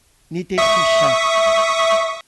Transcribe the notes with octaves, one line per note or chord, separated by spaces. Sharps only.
E5 C#6 D#6